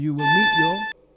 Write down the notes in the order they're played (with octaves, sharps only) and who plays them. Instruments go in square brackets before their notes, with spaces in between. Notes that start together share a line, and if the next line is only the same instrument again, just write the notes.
[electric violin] A5